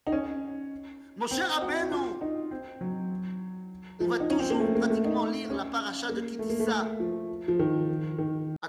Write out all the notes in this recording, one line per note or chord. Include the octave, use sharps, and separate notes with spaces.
D#4
C#4
C4
F#4
F#4
F4
D#4
C4
F#3
F3
D#4
C#4
C4
A#3
A3
A#3
A3
D#4
C#4
A#3
A3
A#3
A3
F3
F3
D#3
D#3